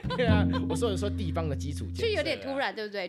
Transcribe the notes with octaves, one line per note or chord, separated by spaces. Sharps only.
D3 F3
F2 D#3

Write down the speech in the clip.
对啊，我说的说地方的基础建设，就有点突然，对不对？